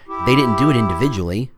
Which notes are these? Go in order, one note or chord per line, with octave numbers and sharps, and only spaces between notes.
E4 G4